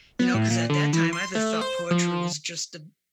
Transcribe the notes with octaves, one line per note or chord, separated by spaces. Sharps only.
B3
A2
A#2
D3
E3
C6
A3
C5
F3